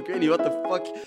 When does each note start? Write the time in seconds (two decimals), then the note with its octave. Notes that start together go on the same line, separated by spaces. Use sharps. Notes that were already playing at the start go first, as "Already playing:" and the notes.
Already playing: G#4
0.13 B3
0.39 E4
0.65 G#4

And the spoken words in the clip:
Ik weet niet wat de fuck